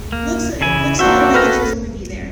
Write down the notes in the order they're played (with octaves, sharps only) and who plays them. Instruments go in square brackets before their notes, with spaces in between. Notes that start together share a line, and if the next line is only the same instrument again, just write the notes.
[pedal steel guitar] A#3
[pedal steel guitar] C#3 E4 G#5 [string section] E3
[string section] A#3 C4 D4 [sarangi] F#4 [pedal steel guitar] E5 G5
[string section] A4 [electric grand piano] B4 F6 A#6